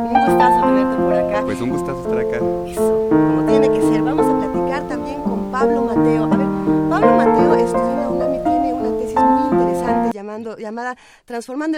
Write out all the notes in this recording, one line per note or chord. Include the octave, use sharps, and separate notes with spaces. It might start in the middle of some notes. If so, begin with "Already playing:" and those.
Already playing: A#3
G5
F3
A5
C4
F3
D#5
C4 C5
F3
A3
F3
A3
D#3
A3
D#3
C4 A4
F3
D4
G3
A#3 A#4
D#3
G3
D#3
A#3 C5
A4
F3
A#4
A#3 C5
D5
F3
D#5
D#4 F5
A3
C4 A5
F3
A#3